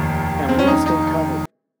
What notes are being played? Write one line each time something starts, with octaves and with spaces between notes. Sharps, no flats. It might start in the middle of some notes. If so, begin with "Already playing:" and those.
Already playing: F1 D#2 D#3 A#3
C4
C#4
D#4
D#4